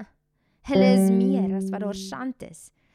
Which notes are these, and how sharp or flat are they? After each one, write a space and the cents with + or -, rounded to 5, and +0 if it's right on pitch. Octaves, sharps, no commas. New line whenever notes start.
G3 -35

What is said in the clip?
hulle is meer as wat daar sand is.